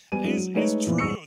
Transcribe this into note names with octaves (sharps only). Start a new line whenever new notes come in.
G3 B3 G#5 D#7
F#3 G#3 C4 D4 E4
F#3
G#3 A3 D#4 B4 C#5
A#2 E3 F3 B3
C2 G#2 G#3 C#6 E6 C#7